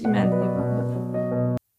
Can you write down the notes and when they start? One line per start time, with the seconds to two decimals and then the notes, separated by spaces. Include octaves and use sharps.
0.05 B2 F#5
0.15 D#5
0.23 F#3 D5
0.32 B4
0.41 F#3 D5
0.59 B2
0.78 B2
0.95 F#3
1.14 F#3 D#5
1.32 B2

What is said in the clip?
in mijn leven. Ja.